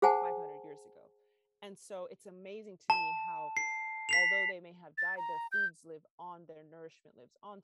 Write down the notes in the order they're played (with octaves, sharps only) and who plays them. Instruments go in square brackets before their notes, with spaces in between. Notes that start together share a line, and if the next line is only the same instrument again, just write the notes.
[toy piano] G#4 C5 F#5 G#5 A5
[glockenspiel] A5
C7
B6 C7 F7
[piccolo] A6
A#5
G6